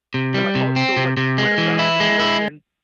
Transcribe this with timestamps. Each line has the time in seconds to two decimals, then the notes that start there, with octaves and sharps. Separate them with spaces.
0.14 C3
0.34 G3
0.55 C3
0.76 C4
0.97 C3
1.17 C3
1.38 G#3
1.58 E3
1.79 E4
2.00 G#3
2.20 E4